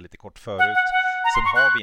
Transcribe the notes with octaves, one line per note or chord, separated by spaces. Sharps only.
F#5
F#5
F#5
A#5
C6
C#6
F#6